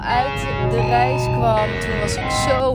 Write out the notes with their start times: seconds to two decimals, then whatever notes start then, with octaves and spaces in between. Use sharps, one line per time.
0.10 G#4 C#5
0.51 B2
0.78 G#5 A5
1.57 A#4 C#5
2.18 C4 D#5 F#5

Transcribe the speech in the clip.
uit de reis kwam, toen was ik zo